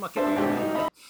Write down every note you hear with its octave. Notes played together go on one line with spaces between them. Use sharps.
D4 A4 C5 E5
G#1 B2 D4 G4 G5
D#4
D#5 E5 B5 D#6